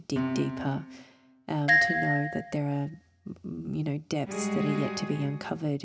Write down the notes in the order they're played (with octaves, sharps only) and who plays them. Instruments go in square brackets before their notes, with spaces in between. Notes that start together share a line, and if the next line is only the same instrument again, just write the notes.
[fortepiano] C3
[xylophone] F5 G#6 A#6
[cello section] G3 G#3 F#4 G#4